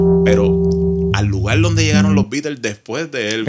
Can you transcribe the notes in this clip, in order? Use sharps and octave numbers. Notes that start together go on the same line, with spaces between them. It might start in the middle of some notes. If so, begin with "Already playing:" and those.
Already playing: D#2 F3 G4
D#2
D#2
G#2
G#2
G3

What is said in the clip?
Pero al lugar donde llegaron los Beatles después de Elvis.